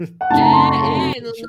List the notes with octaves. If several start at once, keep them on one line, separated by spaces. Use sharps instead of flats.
F#5
F#2 C#3 A3 C4 D#4 A5
A#5
C6
C#6
C3 F#3